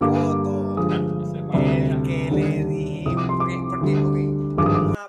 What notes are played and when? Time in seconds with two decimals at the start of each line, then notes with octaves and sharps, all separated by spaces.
0.01 G2 D3 G3 A#3 D6
0.77 G1 G2 F3 G#3 D#6
1.53 D2 C3 G3 D4
2.30 D#2 D3 G3 D4
3.05 C2 C3 F3 D#6
3.17 D6
3.29 C6
3.40 D6
3.81 D2 D3 G3
4.58 G#1 G2 F3 G#3 D6
4.66 D#6
4.75 D6